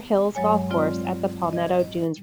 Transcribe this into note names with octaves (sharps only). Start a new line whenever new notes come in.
G2 F#3 G#3 C#5 G#5
C4 F4 D5
D#5 G#6